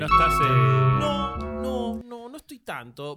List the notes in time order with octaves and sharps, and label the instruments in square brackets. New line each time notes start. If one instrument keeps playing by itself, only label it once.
[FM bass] G#1 [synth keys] C#6 E6
[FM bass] C3
C2
D2